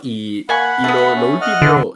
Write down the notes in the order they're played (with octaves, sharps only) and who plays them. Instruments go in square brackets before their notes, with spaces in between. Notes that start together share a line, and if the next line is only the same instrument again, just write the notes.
[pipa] A#3 G#5 C#6 [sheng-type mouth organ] F#5 B5
[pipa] A3 B3
[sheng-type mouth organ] C#4
D#5 F#5 F6
[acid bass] D3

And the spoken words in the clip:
Y, lo, último,